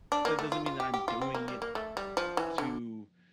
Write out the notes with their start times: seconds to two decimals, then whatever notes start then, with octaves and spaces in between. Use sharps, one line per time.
0.12 D4
0.25 A#3
0.39 A3
0.52 F4
0.66 F4
0.80 G4
0.94 G4
1.08 F4
1.21 C4
1.35 A#3
1.48 G3
1.62 A#3
1.75 A3
1.97 G3
2.17 F3
2.37 E3
2.58 D3